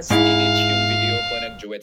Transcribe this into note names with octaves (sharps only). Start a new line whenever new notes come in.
G#2 E4 F5